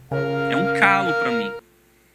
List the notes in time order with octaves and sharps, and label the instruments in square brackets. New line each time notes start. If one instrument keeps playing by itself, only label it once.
[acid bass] C#3 [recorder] A#4 [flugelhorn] F5
[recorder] A#4